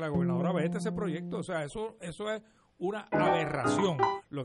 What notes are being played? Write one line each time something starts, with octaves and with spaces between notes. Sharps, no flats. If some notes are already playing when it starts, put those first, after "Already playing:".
F3
D#2 G#3 D4 D#4 B4
D#4 F#4 D5 G5 A5
G2 C3 D4 G#4 D#6 F6
B5
G4 B5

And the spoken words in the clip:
la gobernadora vete ese proyecto. O sea, eso, eso es una aberración lo